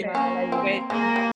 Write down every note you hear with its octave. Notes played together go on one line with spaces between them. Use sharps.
A#3 C#4
C4
G#3 A#3
G3